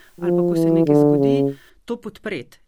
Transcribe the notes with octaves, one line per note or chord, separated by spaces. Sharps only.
F3
E3
D3
C#3